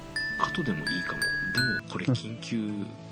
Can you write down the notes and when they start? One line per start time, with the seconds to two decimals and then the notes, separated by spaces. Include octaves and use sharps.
0.16 A6
0.87 G#6
1.22 G#6
1.57 F#6